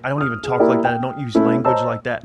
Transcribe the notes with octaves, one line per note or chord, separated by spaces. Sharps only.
D#6 F6
G#4
A#3 E4 G4 A#4 D5
G5
A3 C#4 E4 A4
C5 C#5 D#5 A5 A#5 E6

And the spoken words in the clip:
I don't even talk like that. I don't use language like that.